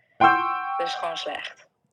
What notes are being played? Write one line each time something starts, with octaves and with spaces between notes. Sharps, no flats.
F#5 G5 C6 C#6 E6 G6